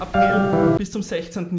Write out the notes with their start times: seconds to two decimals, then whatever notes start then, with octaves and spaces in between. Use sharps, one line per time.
0.14 G3 F5
0.33 G3
0.53 E3